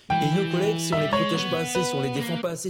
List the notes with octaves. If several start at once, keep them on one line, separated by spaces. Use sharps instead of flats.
E3 G5
G3 E5
G#3 C#5
B3
B4
A#3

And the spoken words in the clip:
Et nos collègues, si on les protège pas assez, si on les défend pas assez,